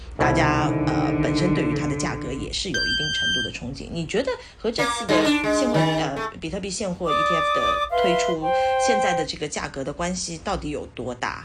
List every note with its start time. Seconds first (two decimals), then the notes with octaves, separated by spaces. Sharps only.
0.19 C2 B2 D3 D#3 E4
2.74 G6
4.79 A#3
5.09 G2
5.25 D4
5.44 G#3
5.74 D#3
6.16 A3
7.06 D5 D6 D#6
7.90 B4 E5 F5 C6
8.41 C5 G5 C6